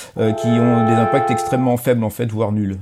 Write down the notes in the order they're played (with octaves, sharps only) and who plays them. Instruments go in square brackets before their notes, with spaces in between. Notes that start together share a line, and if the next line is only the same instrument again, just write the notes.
[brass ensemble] F4 G#4 A4 E5 F5 G5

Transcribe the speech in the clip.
euh, qui ont des impacts extrêmement faibles en fait, voire nuls.